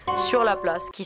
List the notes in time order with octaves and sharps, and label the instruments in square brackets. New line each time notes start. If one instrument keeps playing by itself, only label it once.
[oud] F#4 [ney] D5 [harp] C6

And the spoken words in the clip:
sur la place, qui